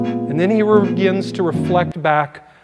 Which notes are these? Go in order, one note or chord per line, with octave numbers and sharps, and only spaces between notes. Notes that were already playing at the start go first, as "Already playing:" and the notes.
Already playing: A#2 G#3 B3 F4
A#2 F3 G#3 B3
F#2 D#3 A#3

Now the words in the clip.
And then he begins to reflect back